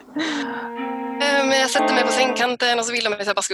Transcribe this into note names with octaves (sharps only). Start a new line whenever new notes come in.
A#3
C4
A3 D4 D#4 C5 G5